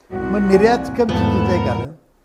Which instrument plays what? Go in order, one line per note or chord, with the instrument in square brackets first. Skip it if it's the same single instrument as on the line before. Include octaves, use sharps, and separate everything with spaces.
[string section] C2 [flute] F#4
[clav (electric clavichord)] D#2 D5 G#5
[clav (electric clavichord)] E2 G#2 F3 [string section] A3 A4 [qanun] B3 [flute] F#5
[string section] A#4